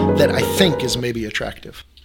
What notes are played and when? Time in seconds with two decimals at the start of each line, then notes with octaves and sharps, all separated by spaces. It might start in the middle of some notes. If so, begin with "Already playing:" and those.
Already playing: F#1 F#2 D#3 G#3 G#4
0.09 B4
0.19 A#4
0.25 B4
0.42 A#4
0.57 B4
0.65 A#4
0.71 B4